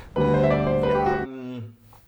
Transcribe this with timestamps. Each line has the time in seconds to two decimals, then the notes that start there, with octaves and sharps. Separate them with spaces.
0.16 D2 D3 G3 B4
0.34 C5
0.43 E5
0.50 D5
0.67 C5
0.83 B4
0.95 G4
1.06 F#4